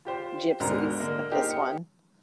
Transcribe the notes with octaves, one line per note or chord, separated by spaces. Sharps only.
F4 G4 C5
D2 G#2 B2 D3 A#4 A#5
D3 A#3 A#4
D#4 G4 A#4 C5
C#7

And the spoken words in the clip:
gypsies at this one.